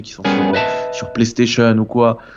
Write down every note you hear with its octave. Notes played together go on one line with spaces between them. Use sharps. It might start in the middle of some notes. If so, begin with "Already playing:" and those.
G3 B3 C#4 G#4 A#4 C#5
B4 D#5 E5 A5